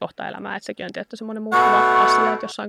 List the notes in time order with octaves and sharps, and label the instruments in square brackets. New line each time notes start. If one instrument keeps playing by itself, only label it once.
[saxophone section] B2 A3 F#5 [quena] C#6